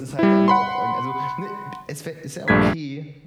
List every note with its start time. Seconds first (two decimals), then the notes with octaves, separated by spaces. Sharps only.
0.19 G3 E4
0.48 F#5 B5 C6
2.48 A#1 G2 A3 G#6 B6